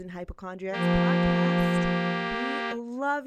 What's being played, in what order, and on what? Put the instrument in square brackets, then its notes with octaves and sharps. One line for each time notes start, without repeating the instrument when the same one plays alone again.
[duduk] F3 [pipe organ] A#3 G4